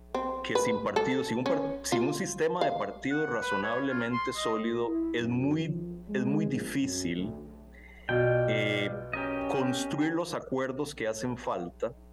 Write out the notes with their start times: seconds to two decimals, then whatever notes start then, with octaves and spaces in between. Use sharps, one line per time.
0.14 C4
0.55 B4
0.96 A4
1.46 C#4
1.92 F4
2.61 F5
3.11 F#5
3.42 B4
3.63 C#5
3.90 F4
4.12 C6
4.36 D#5
4.86 E4
5.19 F#2
5.57 F3
6.08 G#3
6.49 A#1
6.81 F#2
7.16 D2
8.09 B2 F4 D5 G5
9.13 C#4 G4 A#4 D#5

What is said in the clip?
que sin un, sin un sistema de partidos razonablemente sólido, es muy, es muy difícil eh, construir los acuerdos que hacen falta